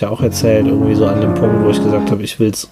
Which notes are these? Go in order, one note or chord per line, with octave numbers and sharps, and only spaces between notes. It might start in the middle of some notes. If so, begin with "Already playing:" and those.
F#1
F#2
C#3
F#1
D4
F3
G#3
F#2
G#3